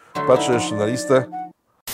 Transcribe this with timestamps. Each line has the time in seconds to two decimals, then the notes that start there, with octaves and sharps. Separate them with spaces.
0.15 D3 F#3 A3 C6
0.36 D#4 E4 F#5
0.53 F3
0.69 D5
1.32 F#5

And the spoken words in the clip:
Patrzę jeszcze na listę.